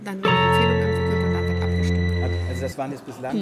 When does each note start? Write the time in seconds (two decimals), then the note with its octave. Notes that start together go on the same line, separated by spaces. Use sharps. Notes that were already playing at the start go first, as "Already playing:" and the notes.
0.25 F2 C3 F3 A4 C#5 A#5 B6